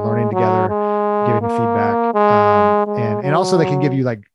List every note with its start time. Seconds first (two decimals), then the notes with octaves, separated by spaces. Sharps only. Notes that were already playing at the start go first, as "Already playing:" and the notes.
Already playing: G#3
0.33 F#3
0.69 G#3
1.42 A#3
2.14 G#3
2.87 G#3
3.23 F#3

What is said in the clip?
learning together, giving feedback, um, and and also they can give you like